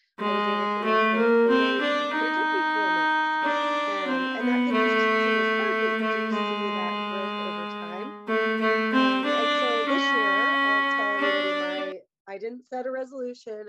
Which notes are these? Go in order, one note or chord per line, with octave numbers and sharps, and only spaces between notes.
G#3
A3
A#3
C4
D4
D#4
D4
C4
B3
A3
A3
G#3
A3
A3
C4
D4
C#4
D4